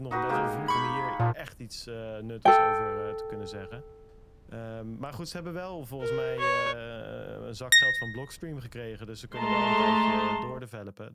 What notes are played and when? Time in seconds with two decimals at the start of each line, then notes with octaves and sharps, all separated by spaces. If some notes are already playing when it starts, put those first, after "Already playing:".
0.11 D#4 F#4 B4
0.29 G#3 A#3 G4
0.68 B5 C#6
1.19 A#2 F3
2.45 A4 G5
6.01 A#4
6.40 C#5
7.72 A#6
9.34 G#3 A3 D#5 A5 A#5 C6